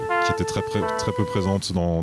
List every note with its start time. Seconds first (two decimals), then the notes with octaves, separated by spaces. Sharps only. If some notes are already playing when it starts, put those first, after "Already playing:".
Already playing: A4
0.10 F4
0.81 A3 B4